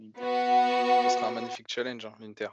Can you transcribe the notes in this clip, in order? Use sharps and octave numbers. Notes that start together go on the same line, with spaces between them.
B3 F#4